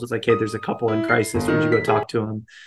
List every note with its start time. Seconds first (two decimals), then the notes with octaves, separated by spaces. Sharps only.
0.30 D#6
0.88 E4
1.08 C7
1.34 G1
1.48 D#3
1.72 B6
1.88 G#4